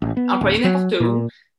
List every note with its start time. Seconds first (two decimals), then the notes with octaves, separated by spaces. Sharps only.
0.02 A1
0.17 B3
0.41 D1
0.64 F#3
1.00 A#2